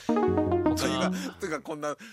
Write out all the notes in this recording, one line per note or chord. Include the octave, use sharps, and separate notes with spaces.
A#3 D#4
G#4
F#2 F#4
D#4
F#2 F4
F2 D#4
F#3
F#3